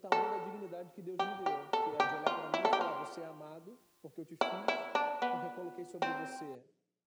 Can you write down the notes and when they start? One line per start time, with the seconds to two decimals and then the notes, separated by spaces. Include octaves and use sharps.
0.12 A4
1.19 G4
1.46 G4
1.73 A4
2.00 G4
2.27 F4
2.54 E4
2.65 A4
2.73 G4
2.81 F4
4.41 E4
4.68 E4
4.95 D4
5.22 B3
6.02 C4